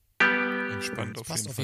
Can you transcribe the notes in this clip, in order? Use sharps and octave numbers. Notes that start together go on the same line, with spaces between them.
G3 B3 G4